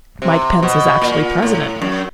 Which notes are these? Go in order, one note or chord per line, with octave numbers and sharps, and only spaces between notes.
C3
B2
A#2
A2
F#2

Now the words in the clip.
Mike Pence is actually president